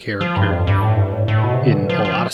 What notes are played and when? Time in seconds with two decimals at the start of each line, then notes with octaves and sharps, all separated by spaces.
0.21 F3
0.37 G2
0.51 F2
0.67 G2
0.81 A2
0.97 G2
1.13 A2
1.28 A2
1.43 B2
1.53 C3
1.63 D3
1.74 E3
1.89 F3
2.05 F3